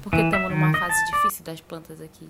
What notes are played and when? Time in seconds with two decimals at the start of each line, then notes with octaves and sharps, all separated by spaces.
0.13 E3
0.33 E5
0.50 D#3
0.74 D#5
0.89 A5
1.13 D5